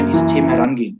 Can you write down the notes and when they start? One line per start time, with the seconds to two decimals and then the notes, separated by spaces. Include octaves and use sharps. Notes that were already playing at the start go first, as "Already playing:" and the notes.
Already playing: F#2 A#3
0.13 E3
0.49 E4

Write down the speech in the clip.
an diese Themen herangehen.